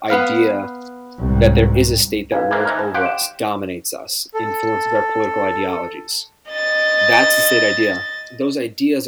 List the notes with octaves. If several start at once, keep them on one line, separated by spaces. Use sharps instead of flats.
B3 B4 F5
C2 G#2
B1 B4 F5 G#6
E3 A#3 C5 G#6
E3 D#4 A#4
A5
G4 C5 F5 F#5 D7
E7
A4
D#5 A6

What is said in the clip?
idea that there is a state that rules over us, dominates us, influences our political ideologies. That's the state idea. Those ideas